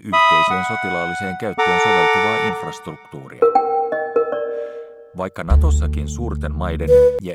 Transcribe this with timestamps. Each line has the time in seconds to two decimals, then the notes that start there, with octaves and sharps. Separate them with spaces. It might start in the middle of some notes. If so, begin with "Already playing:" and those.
0.13 E5 B5 D#6
0.50 F#5
1.58 A4 F#5 A#5 D6
3.42 A#4
3.55 G5
3.92 D#5
4.16 A#4
4.32 D5
5.50 D2
6.88 B4